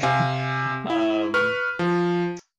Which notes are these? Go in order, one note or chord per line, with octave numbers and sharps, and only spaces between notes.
C3 F5 G#5
E4
B4 C#6 F6
F3